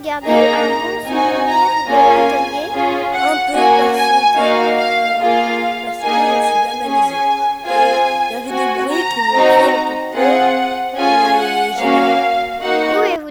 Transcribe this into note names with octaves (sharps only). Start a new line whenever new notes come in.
A#3 D#4 G#4 A#5
C4 D#4 F#4 G#5
A#5
A#3 C#4 F4 G#4 G#5
C#4 F4 G#4
F#5
A#3 C#4 F#4 G#5
G#5
A#3 D#4 F#4 F5
F5
A#3 F4 G#4 F5
A#3 D#4 G#4 G#5
G#5
C#4 G#4 G#5
C4 F4 G#4 G#5
C4 F#4 G#5
A#5
C4 D#4 F#4
C4 F4 G#4 F#5
C#4 F4 G#4 G#5
F#5
A#3 C#4 F#4 F5
A#3 D#4 F#4 F#5